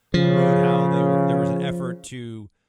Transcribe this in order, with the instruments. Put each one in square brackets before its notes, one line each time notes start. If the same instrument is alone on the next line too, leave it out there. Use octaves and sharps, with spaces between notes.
[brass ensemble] C#3 [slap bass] F3